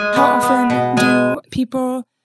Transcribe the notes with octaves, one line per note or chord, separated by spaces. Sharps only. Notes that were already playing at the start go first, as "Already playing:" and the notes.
Already playing: G#3 G#5
B3
B3
B2
G#3 G#5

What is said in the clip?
how often do people